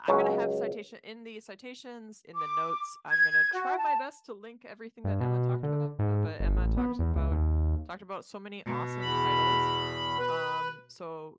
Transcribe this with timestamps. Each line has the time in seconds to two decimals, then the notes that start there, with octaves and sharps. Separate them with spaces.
0.08 C#2 F#3 C#4
2.36 D6
3.10 G#6
3.53 F#4
3.77 A5
5.04 G2
5.21 B2
5.63 D3
5.99 G#2
6.40 G1
6.56 A1
6.77 B3
6.99 E2
7.15 C#2
7.31 D#2
8.66 B2
9.01 E2 B5
10.19 B4